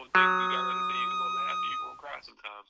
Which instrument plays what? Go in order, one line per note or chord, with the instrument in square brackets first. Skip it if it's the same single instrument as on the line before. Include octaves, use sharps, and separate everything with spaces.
[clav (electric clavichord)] F#3 [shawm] D#6